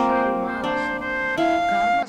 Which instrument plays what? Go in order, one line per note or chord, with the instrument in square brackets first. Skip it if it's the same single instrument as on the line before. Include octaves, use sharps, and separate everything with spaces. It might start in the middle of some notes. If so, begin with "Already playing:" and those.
Already playing: [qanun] A#3 C4 F4
[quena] C5
C5
[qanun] D4 [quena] C5
[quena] C5
[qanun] E4 [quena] F5